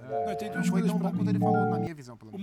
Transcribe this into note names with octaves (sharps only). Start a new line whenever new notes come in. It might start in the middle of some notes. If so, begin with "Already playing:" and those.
A4 C#5 F5
F3 F#3 A#3 F#6
A#2 D#3 F#3 G#3 D4
A3 A4 D#5 F#5 G5
F6